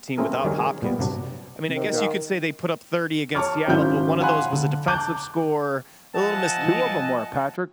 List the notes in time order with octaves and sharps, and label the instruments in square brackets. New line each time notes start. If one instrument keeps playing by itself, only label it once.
[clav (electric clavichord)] A3 C4 C#4 E4 G#4 A#4
C4
D#3 F#3 G3 G#4 A#4 C#5
G#4
A#2 G3 B3
G2 C3 F#3 D4
[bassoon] D#3
[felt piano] C#5 A5 C#6 D6 F6
G#1 F#3 C#4 E4 G6
F5 F#5 G#5 B5 C6 F#6
D3
A5 D6 F#6 G6
[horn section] F3 D#5 E5 F#5 G#5 A5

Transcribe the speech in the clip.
team without Hopkins. I mean, no I guess doubt. you could say they put up 30 against Seattle, but one of those was a defensive score, a little misleading. Two of them were, Patrick.